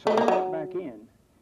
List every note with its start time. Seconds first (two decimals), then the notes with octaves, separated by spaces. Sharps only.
0.07 A3
0.17 A#3
0.28 F#3